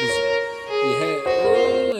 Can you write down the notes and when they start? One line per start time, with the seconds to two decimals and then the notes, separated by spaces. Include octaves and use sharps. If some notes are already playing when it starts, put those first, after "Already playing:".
Already playing: A#4
0.09 C#5
0.67 G#4
1.26 F#4 C5
1.45 A#4
1.55 F4
1.65 C5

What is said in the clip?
was you had well, you know,